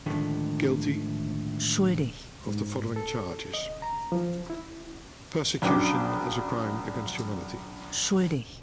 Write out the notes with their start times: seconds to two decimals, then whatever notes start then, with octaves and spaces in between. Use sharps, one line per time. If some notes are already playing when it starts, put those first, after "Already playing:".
0.06 A2 D3 D#3 F3 G#3 A3
2.47 G#2
2.96 A4
3.54 D#5
3.82 A#5
4.12 F3
4.50 E4
5.62 A#1 F#2 D4 G5 D6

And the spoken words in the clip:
guilty schuldig, of the following charges. Persecution as a crime against humanity, schuldig,